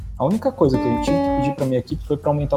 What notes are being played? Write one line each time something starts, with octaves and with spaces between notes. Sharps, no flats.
D4
C#4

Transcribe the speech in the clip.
A única coisa que a gente tive que pedir para minha equipe foi para aumentar